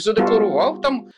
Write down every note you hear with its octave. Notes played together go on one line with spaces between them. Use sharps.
G3 B3 F4 F#4 A4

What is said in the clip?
задекларував там